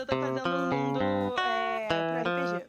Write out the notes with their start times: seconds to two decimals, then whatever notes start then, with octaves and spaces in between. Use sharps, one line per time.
0.12 C3
0.45 F3
0.72 C#3
1.00 G2
1.38 F#4
1.91 E3
2.26 F3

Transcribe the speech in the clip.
eu tô fazendo um mundo é, pro RPG.